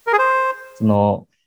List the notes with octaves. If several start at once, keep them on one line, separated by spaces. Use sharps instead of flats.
A#4
G#4
C5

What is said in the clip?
その、